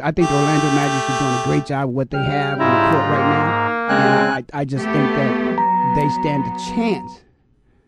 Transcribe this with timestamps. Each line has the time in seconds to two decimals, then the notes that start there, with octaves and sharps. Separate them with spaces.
0.20 A3 G4
2.13 C#3 G3 G5 F6
2.60 G#2 E4 F4 A#5
3.10 A#3
3.89 C#3 G#3 C4 G#5 F#6
4.77 A3 B3 G4
5.58 F#3 B3 A#5